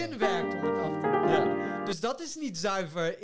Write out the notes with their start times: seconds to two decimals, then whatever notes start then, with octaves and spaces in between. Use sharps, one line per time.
0.22 A#3 G4
0.43 G2
0.62 G2 A#4
0.83 D#3
1.04 A#3 G#4
1.13 G4
1.23 G2 F4
1.32 G4
1.44 G2
1.65 G2